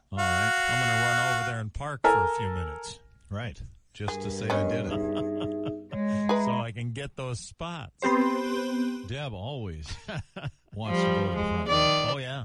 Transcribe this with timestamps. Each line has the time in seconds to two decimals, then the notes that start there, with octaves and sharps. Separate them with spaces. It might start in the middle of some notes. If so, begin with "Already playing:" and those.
0.18 F#4 F5
2.04 A4 A#4 G#5
4.08 G2 G#4 A#4
4.50 B3 C#4 D4 A#4 D#5
4.88 D#4 G#4 E5
5.91 G#3 C#5
6.29 G#4 B4 E5 A#5 B5
8.02 B3 C4 G4 C5
10.86 F3 G3
11.36 G#3
11.68 D#3 D5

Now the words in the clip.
All right. I'm going to run over there and park for a few minutes Right. Just to say I did it. so I can get those spots. Deb always wants to go to the front row Oh yeah.